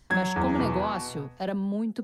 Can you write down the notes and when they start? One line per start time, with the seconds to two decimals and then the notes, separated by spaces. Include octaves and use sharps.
0.10 F#3 G#6
0.36 E2
0.60 B2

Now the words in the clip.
mas como negócio era muito